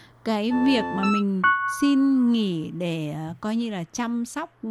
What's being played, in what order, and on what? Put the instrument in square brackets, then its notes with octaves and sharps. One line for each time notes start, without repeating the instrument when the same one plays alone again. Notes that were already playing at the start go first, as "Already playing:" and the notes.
[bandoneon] F2 A5
[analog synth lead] E6
[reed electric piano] C#6 F#6